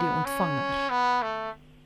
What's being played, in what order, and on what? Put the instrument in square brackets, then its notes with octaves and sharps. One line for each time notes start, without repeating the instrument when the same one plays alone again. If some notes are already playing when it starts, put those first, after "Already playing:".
Already playing: [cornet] B3
C#4
B3
A3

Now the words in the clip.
die ontvanger.